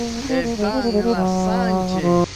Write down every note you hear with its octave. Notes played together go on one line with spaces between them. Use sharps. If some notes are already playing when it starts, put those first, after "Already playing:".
Already playing: A#3
C#4
C4
A#3
G#3
C4
A#3
G#3
A#3
F#3
F3